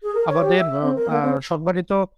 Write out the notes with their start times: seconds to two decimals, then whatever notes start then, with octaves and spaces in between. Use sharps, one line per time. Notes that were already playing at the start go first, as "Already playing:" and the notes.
0.03 G#4
0.14 A#4
0.29 C#5
0.41 G4
0.57 E5
0.82 C4
0.95 A#4
1.09 A#3
1.22 C4